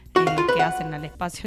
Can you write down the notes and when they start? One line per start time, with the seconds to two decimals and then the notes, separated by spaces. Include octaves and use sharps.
0.16 F#4
0.27 F5
0.38 F4
0.49 B4
0.59 F#5